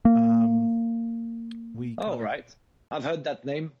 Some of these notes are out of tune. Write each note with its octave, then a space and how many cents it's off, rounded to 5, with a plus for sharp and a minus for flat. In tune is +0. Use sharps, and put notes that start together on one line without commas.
A#3 -20